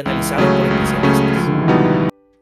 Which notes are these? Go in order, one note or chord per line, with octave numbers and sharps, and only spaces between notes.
C#2 E3
C#3 F#3 A3 C#4
C#2
C#3 F#3 A3 C#4
C#2 F3
D3
D#3
E3
B2 F3 G3 B3 D#4